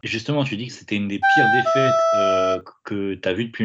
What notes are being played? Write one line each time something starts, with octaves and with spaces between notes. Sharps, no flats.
G5
E5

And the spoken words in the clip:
Justement, tu dis que c'était une des pires défaites euh, que tu as vues depuis